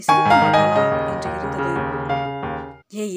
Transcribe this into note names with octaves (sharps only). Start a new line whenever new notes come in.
D#3 G#5 C#6
G#2
F5 A#5
D#3
G#2 D#5 G#5
C#3 D#5
D#2
D#2
D#2
C#3
C#3
D#2
C#3
C#3 F5
C#3
D#2